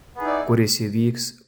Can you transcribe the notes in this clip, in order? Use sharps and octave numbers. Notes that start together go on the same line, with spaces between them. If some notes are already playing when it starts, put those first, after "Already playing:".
B3 D#4 E4 G#4 D5